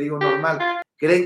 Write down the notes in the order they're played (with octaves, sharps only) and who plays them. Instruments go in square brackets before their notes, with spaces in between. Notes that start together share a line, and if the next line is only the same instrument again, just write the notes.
[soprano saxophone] G4
F4